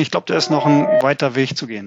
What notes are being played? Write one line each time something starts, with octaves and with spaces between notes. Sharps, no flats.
F4 F#4
D5 E5 A5
E5 F#5 G#5
D5 D#5 F#5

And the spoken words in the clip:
Ich glaube, da ist noch ein weiter Weg zu gehen.